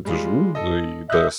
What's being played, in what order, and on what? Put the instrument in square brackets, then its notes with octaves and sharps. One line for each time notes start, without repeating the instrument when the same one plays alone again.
[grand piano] G3 G#3 F4
A4 D#5
[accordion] D#5 E5 [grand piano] F#6 G6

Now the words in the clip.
доживу и до,